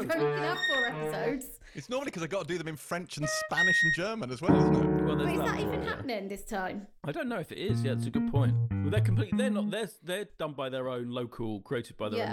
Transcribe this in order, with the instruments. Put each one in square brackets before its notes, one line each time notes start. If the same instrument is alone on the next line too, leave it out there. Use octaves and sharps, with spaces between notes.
[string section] D3
A#6
D#3
[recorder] D#5
A#6
[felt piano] D2 D#3 F#3
[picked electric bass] A#2
A#3
A#2
G2
A2
G#3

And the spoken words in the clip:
you only can have four episodes. It's normally because I got to do them in French and Spanish and German as well, isn't it? Well, there's But is that, that as well, even yeah. This time? I don't know if it is. Yeah, it's a good point. Well, they're complete. They're not. They're they're done by their own local, created by their Yeah.